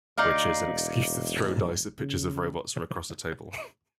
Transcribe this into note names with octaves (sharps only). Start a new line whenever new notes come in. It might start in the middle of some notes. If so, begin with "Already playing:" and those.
D2 D#4 D5 F5
E1
C#3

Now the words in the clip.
which is an excuse to throw dice at pictures of robots from across the table.